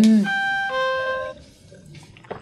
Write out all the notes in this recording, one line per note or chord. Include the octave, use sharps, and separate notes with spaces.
G5
C5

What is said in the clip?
うん。